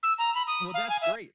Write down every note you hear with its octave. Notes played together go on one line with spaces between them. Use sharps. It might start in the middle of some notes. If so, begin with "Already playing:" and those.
E6
A#5
B5
D#6
F5
G#5
E5